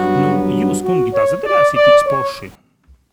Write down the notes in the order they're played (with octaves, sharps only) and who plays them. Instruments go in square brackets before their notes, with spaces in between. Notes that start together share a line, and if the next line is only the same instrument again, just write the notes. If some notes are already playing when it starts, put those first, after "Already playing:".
Already playing: [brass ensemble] G2 F#3 B3 F#4
F#4
C#5
D5
D5
C#5